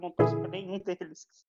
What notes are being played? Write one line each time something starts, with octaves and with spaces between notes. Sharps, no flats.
A#2 D3 E3 E4 G#4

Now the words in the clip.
não torço pra nenhum deles.